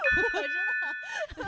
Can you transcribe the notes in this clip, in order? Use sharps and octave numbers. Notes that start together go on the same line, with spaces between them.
F#6 A6 D#7